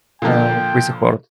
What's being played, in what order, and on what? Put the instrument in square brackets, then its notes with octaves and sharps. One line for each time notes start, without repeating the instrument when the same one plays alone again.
[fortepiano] A#2 D3 F3 [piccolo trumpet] G5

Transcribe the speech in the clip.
а, кои са хората.